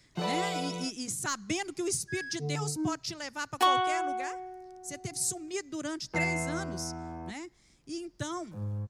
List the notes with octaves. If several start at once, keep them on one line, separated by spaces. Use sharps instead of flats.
F3 A4 B4 D5 E5 F#5
G#6
D3
D#4
F#4 F#5 C#6
E2 C7 E7
G#2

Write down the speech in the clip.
Né? E, e, e, sabendo que o Espírito de Deus pode te levar para qualquer lugar. Você teve sumido durante três anos, né? E então,